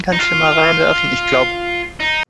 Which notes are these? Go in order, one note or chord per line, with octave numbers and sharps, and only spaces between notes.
D#4
F4
D#4